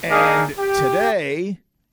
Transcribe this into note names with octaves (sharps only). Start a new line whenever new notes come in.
A#3 D4 D#4 G#4 D#5 F5
G4